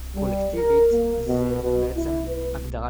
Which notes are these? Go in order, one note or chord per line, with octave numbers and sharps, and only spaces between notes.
G3
A#4
A#3
B2
B2
E4
B4